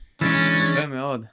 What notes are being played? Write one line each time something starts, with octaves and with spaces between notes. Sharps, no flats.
E3 G#3 C#4 D4 A6